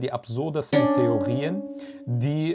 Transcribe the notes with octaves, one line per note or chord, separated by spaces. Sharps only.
C#4 D4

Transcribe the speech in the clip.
die absurdesten Theorien, die